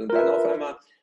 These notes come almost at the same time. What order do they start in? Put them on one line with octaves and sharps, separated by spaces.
A#4 F4 E5 B4